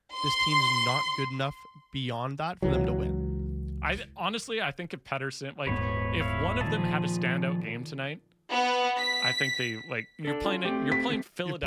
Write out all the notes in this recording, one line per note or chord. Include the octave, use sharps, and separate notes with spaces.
C6
C#2 E3 F#3
D#1 G#2 B3 B4 C#5
E4 C#5 F5
A#2 D#3 F3 G#4 A5
B3
B6
D4 A4
C#4 F4
A3 C4 G4
B6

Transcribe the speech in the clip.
this team's not good enough beyond that for them to win. I honestly, I think if Pettersson, like, if one of them had a standout game tonight, I think they like you're playing it. You're playing Philadelphia.